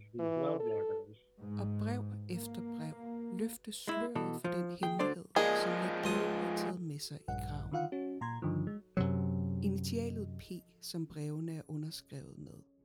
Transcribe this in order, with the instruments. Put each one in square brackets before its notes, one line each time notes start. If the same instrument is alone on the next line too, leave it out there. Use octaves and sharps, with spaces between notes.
[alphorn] E3
A4
[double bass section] G#2
A#3
[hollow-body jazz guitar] G#3 E4
B2 E3 A4
F3
D#2 G#4 G5
D2 D3 D4 C5 D5
[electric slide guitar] F3 G#3 [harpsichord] A#3 D4 D#4 [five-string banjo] G#4
[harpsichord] C#2 F4 D#6
[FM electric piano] A#1 G2 F#5
D3 D#3 F4 F5 F#5
C#4 F#4
A#2 A#5 C6 G#6
G2 D3 D#3 F3
G#3
[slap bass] F#2 C3 F#3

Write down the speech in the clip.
these love letters. Og brev efter brev løfte sløret for den hemmelighed, som Liddell havde taget med sig i graven. Initialet P, som brevene er underskrevet med,